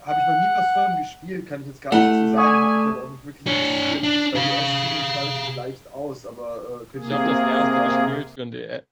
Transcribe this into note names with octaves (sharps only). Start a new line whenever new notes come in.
F#5
A3 E4 F#5
D5 E5 G#5 C#6 D#6
D4 C#5
D4
G#4 F5
C3 A#3 G#4